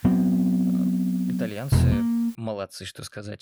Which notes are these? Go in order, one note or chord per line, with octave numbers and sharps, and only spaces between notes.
F#3 B3 C4
F1 E2 B2 G#3
A#3